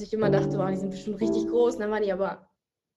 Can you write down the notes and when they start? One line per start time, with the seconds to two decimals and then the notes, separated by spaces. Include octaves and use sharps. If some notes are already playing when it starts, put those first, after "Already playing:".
0.22 D3 G3 C#4 E4 G4
1.21 A3 E4 G4